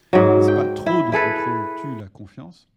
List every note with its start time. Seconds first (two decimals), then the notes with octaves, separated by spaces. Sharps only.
0.13 G#2 F#3
0.48 G5
0.86 E4
1.12 E4 G#4 A4 B4